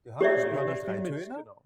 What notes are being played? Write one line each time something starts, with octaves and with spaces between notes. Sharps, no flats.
G4 C#5 D5 E5